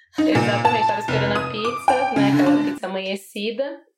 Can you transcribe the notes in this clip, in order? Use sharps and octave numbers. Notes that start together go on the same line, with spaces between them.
D#4
A#2
A5
F1
D#6
D6
G5
C#3
D3
D4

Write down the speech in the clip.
Exatamente, tava esperando a pizza, né? Aquela pizza amanhecida.